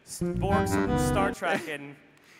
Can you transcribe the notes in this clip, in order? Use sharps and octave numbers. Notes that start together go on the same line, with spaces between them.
F3
A#1
F2 G#2 G3
G2
F#1 C#2 D#3 B3
F#2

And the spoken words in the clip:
Borgs from Star Trek and